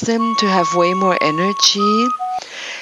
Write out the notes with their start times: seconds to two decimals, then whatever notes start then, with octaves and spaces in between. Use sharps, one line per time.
0.19 C#6
1.79 D#6
2.19 F#5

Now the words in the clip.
them to have way more energy